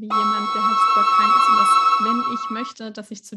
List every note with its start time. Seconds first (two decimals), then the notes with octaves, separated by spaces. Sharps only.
0.11 C#6 E6